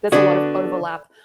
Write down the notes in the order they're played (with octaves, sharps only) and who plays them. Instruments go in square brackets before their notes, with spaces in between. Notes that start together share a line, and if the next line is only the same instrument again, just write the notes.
[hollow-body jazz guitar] D3 B3 D4 F#4 [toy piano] A4 D5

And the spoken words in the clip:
There's a lot of overlap.